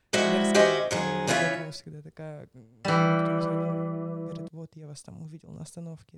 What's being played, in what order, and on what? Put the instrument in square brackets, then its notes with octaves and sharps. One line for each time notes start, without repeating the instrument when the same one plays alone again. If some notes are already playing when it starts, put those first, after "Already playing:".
[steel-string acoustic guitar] F3 G3 G#3 E4 F#4 E5
C#4 F#4 G4 C5 D#5 E5
F2 F#3 G#4
C#3 E3 F4 F#4 C#5 E5
[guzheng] E3 G3